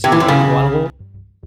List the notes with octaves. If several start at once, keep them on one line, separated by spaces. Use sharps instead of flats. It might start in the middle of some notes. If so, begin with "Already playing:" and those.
C3
E3
F#2
C#3